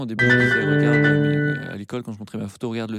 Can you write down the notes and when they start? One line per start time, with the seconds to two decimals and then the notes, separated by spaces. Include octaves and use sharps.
0.19 B2 G6 B6
0.30 F#6 A6
0.40 G6 B6
0.51 F#6 A6
0.61 D3
0.93 B6
1.04 F#6 A6